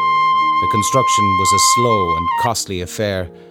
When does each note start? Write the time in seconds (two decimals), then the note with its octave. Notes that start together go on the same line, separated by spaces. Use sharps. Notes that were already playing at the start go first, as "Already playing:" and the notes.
Already playing: C6
0.91 C6
2.31 A#5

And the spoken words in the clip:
The construction was a slow and costly affair